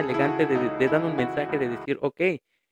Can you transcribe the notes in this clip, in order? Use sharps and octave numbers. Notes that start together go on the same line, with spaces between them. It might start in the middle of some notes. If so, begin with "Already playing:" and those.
Already playing: C#2 G#4 A4
C#3 E3 E4
F#4
C#2 D#4
E4
C#3 E3
F#4
C#2